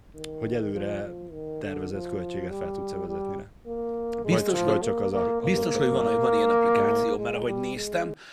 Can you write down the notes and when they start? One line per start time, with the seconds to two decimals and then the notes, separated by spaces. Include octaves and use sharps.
0.15 D#3
0.74 F3
1.03 F3
1.32 D#3
1.62 D3
1.91 F3
2.50 G3
3.08 G3
3.66 A#3
4.24 G#3
4.54 F3
4.83 A#3
5.12 A#3
5.42 A#3
7.17 G#3
7.46 G3
7.76 G#3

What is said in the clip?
hogy előre tervezett költséget fel tudsz-e vezetni rá. Biztos, vagy, hogy- vagy csak az a, Biztos, hogy van, van ilyen applikáció, mert ahogy néztem,